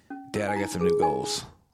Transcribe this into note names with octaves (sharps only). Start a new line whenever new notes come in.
C#4
E4 A#4 C#5
G#5
D#4 A#5
G#4 B4
D#4 G#5